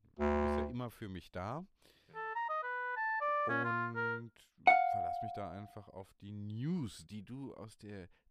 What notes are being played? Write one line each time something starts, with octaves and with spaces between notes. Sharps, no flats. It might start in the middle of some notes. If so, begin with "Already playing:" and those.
D2
A4
A#5
D#5
B4
A5
D5
C#4
F4
A#4
F5 F#5